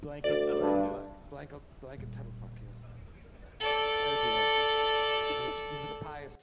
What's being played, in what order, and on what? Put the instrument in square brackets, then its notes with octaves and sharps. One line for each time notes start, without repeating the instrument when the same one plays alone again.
[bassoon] D2 [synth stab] D5
[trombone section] G2
[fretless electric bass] D#1
[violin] A4 D5